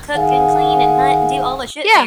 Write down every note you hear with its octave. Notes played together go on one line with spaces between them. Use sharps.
D#3 G#4 F5 F#5 G#5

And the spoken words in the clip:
Cook and clean and hunt and do all the shit, Yeah.